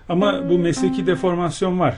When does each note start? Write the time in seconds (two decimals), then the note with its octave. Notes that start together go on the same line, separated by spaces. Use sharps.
0.21 C#4
0.76 C4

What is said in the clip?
Ama bu mesleki deformasyon var.